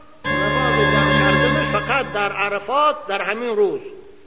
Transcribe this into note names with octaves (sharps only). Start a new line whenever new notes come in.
D2 C5 C#5 G#6 A6